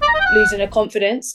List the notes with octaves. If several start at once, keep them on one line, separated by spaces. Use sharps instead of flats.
D5
A#5
D#5
G5
F#5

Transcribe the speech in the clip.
losing her confidence.